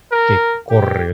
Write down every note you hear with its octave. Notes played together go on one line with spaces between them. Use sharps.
A#4
G4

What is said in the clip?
que corre.